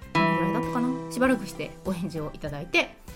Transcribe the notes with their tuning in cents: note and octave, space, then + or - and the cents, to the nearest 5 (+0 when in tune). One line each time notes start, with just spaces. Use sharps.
E3 -10